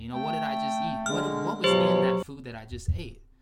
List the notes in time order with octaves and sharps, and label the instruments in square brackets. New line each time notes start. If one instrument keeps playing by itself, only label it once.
[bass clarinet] A3 [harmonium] G5
[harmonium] D3 G#3 [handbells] F6
[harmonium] B2 F3 C#5 [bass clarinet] F#3 [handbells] G4 C5